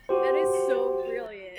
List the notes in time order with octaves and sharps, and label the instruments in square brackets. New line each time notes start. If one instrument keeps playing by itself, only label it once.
[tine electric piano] F#4 G4 C5